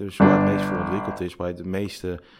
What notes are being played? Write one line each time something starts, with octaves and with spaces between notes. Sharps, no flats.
G1 D4